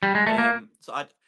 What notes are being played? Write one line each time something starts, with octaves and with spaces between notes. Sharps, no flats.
G3
G#3
A3
A#3